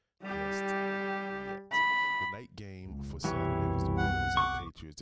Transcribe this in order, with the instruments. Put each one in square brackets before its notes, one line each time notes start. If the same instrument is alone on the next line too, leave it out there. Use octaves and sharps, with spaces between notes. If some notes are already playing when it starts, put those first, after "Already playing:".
[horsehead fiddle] G3 G4
B5
[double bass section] C#2
[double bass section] C2 F#2 B2 [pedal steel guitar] E3 G3 C#5
[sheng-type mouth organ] F#5
[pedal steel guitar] C#6 D6